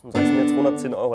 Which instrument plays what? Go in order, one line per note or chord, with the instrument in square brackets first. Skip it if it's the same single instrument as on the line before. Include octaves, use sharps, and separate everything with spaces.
[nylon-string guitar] D3 B3 D4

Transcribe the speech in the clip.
Und sagst mir 210 Euro.